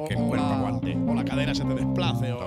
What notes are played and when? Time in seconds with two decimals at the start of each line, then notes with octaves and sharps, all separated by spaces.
0.10 A#1
0.18 A#3
0.34 G#2 C4
0.59 A#1
0.83 A#1 C#4
0.95 C4
1.07 A#1 A#3
1.19 C#4
1.32 C2 C4
1.47 C#4
1.55 C2
1.64 C4
1.80 C2 C4
2.04 A#2